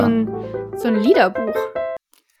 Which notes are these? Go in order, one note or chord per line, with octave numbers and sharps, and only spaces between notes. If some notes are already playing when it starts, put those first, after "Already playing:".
Already playing: A1 A2 E3 G3
G4
F#4 A4
C5
G4 B4
G4
A4
B4
A4 C5
E5
B4 D#5
C5 E5
D#5
A4 C5
C5 E5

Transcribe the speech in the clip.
so, ein, so ein Liederbuch.